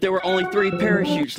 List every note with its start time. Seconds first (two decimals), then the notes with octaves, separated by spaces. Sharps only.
0.20 F#5
0.44 F#4
0.58 E6
0.72 F3
0.87 F#3
1.03 D4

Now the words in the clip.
there were only three parachutes